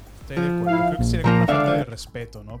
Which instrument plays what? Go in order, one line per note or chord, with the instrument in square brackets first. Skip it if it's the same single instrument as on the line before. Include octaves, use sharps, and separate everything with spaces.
[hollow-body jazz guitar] F3
[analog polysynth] E4 F5
A#1
[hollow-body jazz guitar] A#2 F3 A#3 [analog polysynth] A#5
[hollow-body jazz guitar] C#2 D3 E5 [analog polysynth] D5 F5